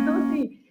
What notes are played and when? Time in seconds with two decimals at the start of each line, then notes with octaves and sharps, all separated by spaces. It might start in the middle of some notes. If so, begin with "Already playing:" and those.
Already playing: A#3 C#4